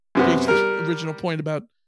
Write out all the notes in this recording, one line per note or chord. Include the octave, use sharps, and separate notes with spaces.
F#2 C3 B3
G3 A#4